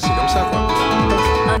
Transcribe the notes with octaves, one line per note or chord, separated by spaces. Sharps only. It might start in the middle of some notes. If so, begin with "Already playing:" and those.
F#3 F#4
C#3
A3
A3
A2 E4
B3 C#4
A2
A3
A2
A4
F#3 B4
A4
F#3 F#4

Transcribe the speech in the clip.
c'est comme ça, quoi. Donc un